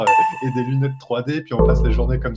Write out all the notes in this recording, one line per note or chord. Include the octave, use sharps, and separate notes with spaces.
A5
A1